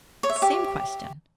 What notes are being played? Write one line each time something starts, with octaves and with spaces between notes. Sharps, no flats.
C#5
E5
C#5
G4